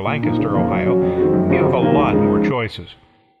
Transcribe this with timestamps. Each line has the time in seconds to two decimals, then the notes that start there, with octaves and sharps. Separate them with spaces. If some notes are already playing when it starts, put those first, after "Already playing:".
0.06 A#2
0.22 F3 A#3 D#4
0.39 C#3
0.54 F3 A#3 F4
0.70 F#3
0.86 C#4 F#4
1.02 F2
1.17 D#3 G#3 C4 F#4
1.33 F#2
1.50 C#3 F3 C4 F#4
1.65 C3
1.82 D#3 A#3 F4 A#4
1.96 C#2
2.12 C#3 F3 G#3 D#4